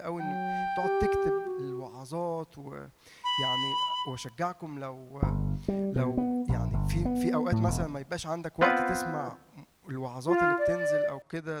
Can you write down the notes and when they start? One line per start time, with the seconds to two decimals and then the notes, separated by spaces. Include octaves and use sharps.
0.20 F#3 G5
0.82 G4
1.45 F#4
3.24 B5
5.22 G1
5.68 G3
5.96 B2
6.17 B3
6.49 A#1
6.73 G1
7.05 B3
7.52 A2
7.67 E1
8.61 B3 C4 F4 B4
10.26 F4
10.58 D5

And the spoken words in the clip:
قوي إن بتقعد تكتب الوعظات ويعني وأشجعكم لو لو يعني في في أوقات مثلا ما يبقاش عندك وقت تسمع الوعظات اللي بتنزل أو كده